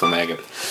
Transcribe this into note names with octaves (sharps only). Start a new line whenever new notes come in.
D6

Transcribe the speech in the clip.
for meget.